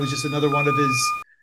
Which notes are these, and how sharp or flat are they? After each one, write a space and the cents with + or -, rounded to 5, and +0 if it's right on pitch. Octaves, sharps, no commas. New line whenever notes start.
D#6 -35
D#6 -45